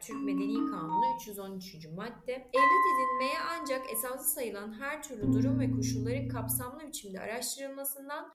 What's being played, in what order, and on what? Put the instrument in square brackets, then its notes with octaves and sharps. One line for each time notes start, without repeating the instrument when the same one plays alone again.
[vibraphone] C#4
C#4
D#4
A#5
[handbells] C6 B6
[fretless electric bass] F1 A#2 C4